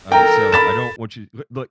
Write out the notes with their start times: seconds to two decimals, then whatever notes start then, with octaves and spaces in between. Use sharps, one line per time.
0.12 A4 A#4 G5 A#5
0.52 B5 A6 E7